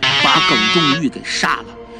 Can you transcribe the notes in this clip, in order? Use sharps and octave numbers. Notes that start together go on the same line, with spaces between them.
C3
C#3
D4
C4
F#3